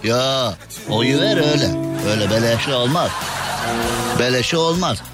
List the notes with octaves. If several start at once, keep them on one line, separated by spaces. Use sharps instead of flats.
C#3 E4 A#4
A#2